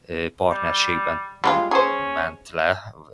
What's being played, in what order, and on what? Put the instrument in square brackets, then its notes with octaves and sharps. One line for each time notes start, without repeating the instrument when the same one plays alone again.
[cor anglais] G3
[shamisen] G3 G#3 F4
[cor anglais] C#4 [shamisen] G#4 C5